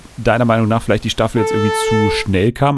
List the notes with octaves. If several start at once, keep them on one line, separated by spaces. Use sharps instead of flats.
A4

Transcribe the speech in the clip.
deiner Meinung nach vielleicht die Staffel jetzt irgendwie zu schnell kam?